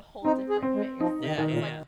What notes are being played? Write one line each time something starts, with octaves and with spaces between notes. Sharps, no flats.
C4 D#4
G#4
C4
G#3
F3 D#4
C3
D#3
D#3
A#2